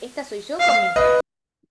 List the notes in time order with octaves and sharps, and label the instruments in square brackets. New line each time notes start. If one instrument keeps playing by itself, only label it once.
[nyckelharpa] F5
[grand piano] B4 D#5